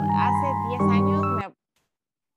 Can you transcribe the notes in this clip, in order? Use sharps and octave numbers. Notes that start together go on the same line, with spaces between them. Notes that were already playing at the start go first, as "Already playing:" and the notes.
Already playing: G2 D#3 G3 G#5
A#5
B5
C6
G2 D#3 G3 C#6
E6